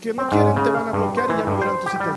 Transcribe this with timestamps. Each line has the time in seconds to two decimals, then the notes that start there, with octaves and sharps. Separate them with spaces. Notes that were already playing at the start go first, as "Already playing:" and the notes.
0.18 C4
0.32 G#2
0.56 C#3
0.75 F5
0.93 G2
1.17 C5
1.29 E3
1.47 G2
1.62 C5
1.86 G4
2.00 G3